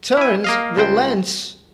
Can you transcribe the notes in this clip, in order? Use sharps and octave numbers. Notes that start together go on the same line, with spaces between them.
E4 G#5
A#3 D#5 F5
C#2 C5 G5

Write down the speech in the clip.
turns, relents,